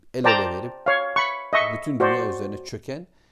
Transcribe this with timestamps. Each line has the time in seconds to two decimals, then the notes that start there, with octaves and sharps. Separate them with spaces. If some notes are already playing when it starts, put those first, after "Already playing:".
0.24 C5 D5 G5 A5 A#5
0.86 C#5 F5
1.16 B5 C#6
1.53 D#5 E5 C#6
2.00 F#4 C5 D5